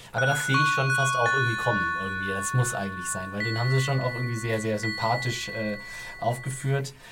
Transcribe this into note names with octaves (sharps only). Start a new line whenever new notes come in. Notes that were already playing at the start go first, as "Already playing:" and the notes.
F#6
C#6
F#6
A6
B6
B6